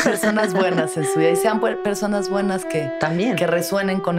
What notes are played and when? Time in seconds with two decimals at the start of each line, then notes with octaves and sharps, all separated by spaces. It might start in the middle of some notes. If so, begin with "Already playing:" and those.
Already playing: E4
0.42 F#4
0.98 G4
1.53 F#4
2.09 F#4
2.65 E4
3.20 E4
3.77 G4